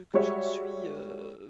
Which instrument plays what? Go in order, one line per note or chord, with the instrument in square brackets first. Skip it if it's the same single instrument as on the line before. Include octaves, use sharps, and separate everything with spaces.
[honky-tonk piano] G3 G#3 F#4 C#5 E5